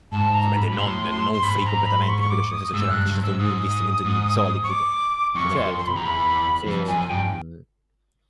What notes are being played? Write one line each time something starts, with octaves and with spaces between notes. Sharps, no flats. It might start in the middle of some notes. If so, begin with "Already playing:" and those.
G#2 A5
A#5
B5
A#2
A2 C6
C6
C6
G#2 B5
A#5
B5
C6
C#6
C#6
D6
D#6
D#6
G#2 E6
G2 F#6
G2
G#2 E6
G#2 D#6
G#2
C#6
D6
F2 C#6
C6
C6
B5
F2 A#5
E2 B5
F2
F2 G#5
G2 G5